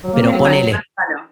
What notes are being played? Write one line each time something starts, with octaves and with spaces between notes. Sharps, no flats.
F#3
A#3
C4
F#3